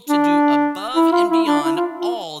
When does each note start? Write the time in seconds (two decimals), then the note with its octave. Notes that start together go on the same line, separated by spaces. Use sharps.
0.09 D4
0.96 E4
1.12 F4
1.30 E4
1.47 D4
1.64 E4
1.76 F4
1.99 F4